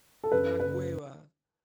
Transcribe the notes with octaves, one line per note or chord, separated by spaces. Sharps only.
A4
F#2 B4
F#1 B4